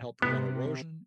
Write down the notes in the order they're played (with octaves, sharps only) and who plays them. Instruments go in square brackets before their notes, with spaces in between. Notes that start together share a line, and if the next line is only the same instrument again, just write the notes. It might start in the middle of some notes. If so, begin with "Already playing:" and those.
[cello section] C3 [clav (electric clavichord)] B3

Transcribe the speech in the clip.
help prevent erosion